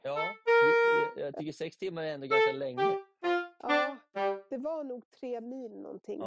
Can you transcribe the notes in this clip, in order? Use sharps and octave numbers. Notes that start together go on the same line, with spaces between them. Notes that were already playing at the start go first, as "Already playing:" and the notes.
A4
A#4
A4
G4
F4
D4
G3